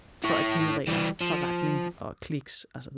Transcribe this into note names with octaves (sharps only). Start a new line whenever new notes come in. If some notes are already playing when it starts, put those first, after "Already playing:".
E4 C#5
E3 G3
F3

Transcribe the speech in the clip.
for at generere forretning og kliks osv.